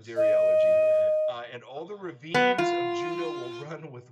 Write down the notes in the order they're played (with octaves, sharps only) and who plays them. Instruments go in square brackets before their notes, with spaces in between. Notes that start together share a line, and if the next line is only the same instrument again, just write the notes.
[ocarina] D#5
[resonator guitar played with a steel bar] B3
F4